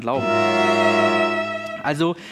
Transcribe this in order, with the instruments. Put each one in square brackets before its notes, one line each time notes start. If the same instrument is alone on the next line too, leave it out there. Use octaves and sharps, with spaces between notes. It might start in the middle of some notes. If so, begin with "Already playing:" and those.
[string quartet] G#2 [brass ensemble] F#3 F4 A#4 [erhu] E5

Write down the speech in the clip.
Glauben habe. Also